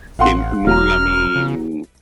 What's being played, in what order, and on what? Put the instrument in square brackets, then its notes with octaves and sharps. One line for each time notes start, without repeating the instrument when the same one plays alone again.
[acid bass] A1 [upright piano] F5 F#5 C6
[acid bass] E1 [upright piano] F#3 A#5 [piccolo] F6
[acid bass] C#3